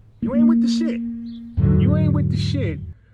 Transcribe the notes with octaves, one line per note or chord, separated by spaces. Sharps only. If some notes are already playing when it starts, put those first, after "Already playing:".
A#3
E2 G#2 D3 F#3